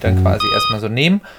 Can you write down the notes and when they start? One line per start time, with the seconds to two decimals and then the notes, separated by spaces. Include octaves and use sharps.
0.05 F#2
0.40 D#6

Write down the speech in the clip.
dann quasi erstmal so nehmen